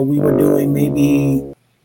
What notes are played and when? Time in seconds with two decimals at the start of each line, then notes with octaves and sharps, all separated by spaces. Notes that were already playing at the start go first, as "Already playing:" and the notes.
0.18 G1
0.72 C#2